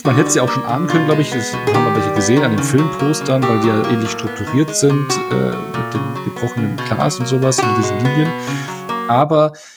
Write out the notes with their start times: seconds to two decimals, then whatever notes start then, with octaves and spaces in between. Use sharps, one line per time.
0.05 D3 F#4
0.26 G3
0.47 A#3
0.69 D3
0.90 B2 F4
1.11 G#3
1.32 B3
1.53 B2
1.67 G#4
1.74 D#3 G4
1.95 G3
2.16 B3
2.37 D#3
2.58 C#3
2.78 F#3
2.99 A#3
3.21 C#3
3.42 A2 G4
3.64 F#3
3.84 A#3
4.05 A2
4.27 B3
4.47 D#3
4.68 G#3
4.90 C3
5.10 A#2 F#4
5.31 F#3
5.52 A3
5.74 A#2
5.95 C#3
6.15 F#3
6.36 B3
6.57 C#3
6.78 B2
7.00 F#3
7.20 A#3
7.42 B2
7.58 G4
7.62 B2 F#4
7.83 G#3
8.05 B3
8.25 B2
8.47 C#3
8.68 F#3
8.89 A#3